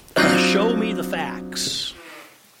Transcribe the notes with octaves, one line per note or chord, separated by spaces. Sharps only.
F#3 C4 D4 D#4 F4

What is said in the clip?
show me the facts.